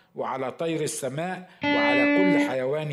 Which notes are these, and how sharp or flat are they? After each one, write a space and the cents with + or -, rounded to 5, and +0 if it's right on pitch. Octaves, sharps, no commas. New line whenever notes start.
D4 -25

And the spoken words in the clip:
وعلى طير السماء وعلى كل حيوان